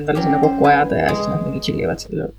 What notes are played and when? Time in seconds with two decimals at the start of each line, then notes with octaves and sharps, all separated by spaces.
0.15 F#3 C#4 G4
0.43 C5
0.64 B4 G#5
1.08 G#3